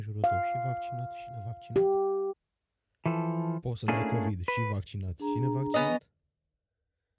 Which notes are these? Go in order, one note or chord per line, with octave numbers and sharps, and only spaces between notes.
F5
G4
E3 F3 A4
A3 A#3 C#4 D4 E4 G#4
B4
D4 G#4 A#5
B3 C#4 D#5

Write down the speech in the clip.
jurul tău și vaccinat și nevaccinat? Poți să dai COVID și vaccinat și nevaccinat?